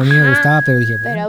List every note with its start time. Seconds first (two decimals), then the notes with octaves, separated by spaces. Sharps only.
0.11 G#6